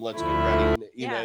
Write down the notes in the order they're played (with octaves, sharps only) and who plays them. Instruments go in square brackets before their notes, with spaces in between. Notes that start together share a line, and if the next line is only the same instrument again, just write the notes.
[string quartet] D2 D3 F3 A3 E4